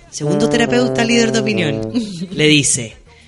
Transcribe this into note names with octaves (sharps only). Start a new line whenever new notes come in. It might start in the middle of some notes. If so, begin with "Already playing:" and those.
D3
C3
C3
A2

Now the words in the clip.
Segundo terapeuta, líder de opinión, le dice,